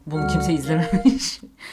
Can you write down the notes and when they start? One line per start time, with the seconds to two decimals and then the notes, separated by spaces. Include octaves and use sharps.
0.15 D2 D3 G3 F#4 F#5 F6
0.65 A#4 F5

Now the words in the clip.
Bunu kimse izlememiş.